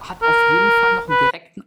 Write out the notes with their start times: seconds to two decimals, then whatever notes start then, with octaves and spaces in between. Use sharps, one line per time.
0.22 A#4
1.10 B4